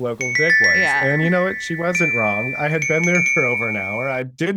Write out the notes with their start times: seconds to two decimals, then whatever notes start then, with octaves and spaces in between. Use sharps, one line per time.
0.21 C#7
0.35 B6
0.50 A6
0.64 B6
1.95 D7
2.82 C#7
3.04 C#7
3.15 D7
3.26 C#7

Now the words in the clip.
local dick was. Yeah. And you know what? She wasn't wrong. I had been there for over an hour. I did